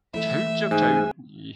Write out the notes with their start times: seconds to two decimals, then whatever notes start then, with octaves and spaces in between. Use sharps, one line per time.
0.14 E3 A3 E4 E5
0.71 G#2 G#5